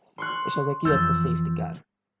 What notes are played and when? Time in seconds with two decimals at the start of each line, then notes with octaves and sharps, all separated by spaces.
0.18 C6 C#6 F#6
0.85 F2 E3 E6 G6 A6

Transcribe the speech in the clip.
és ezzel kijött a safety car.